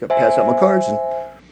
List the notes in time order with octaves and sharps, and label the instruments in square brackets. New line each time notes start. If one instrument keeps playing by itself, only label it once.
[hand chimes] C5 E5 G#5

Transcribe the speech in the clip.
pass out my cards, and,